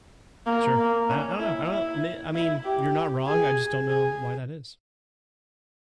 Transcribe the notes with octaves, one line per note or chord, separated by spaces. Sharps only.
A#3
A#3
C#4
E4
E4
E4
G4
G#4
G#4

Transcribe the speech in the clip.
Sure. I, I don't know. I don't. I mean, you're not wrong. I just don't know why that is.